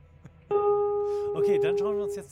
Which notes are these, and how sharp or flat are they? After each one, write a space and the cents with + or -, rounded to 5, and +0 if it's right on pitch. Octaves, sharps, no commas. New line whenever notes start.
G#4 -20
G#4 -40